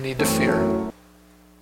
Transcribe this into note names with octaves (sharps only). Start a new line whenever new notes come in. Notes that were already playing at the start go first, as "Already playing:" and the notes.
F#2 E3 A3 C4
F#2 F#3 A3 E4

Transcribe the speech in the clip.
need to fear.